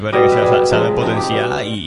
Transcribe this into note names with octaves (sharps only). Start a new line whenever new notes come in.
B2 G3 D#5
B4
B2 G3 G#4
C3 F3 G#3
C3 F3 G#3 D#4
G4
B2 G3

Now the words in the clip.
vera que això s'ha s'ha de potenciar i,